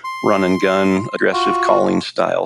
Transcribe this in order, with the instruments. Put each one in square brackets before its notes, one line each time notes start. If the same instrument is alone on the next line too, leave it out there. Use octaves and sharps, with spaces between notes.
[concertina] C6
F4 F#4